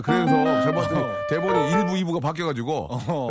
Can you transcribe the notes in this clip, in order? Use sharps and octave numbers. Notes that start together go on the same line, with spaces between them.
A#3 F#5
C4 G5
D#5
D5
A#4
A4
A4